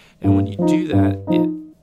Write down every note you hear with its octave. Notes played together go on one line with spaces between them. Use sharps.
G2
F3 D#4
G2
F3 D#4